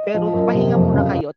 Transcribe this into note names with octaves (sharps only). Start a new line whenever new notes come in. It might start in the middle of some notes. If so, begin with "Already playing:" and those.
Already playing: D#5
F3
F#2
C3
F2
C#3